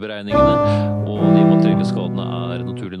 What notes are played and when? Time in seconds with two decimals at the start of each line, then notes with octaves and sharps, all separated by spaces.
0.32 C2 D4
0.62 G#2
1.17 E3 G3
1.79 B2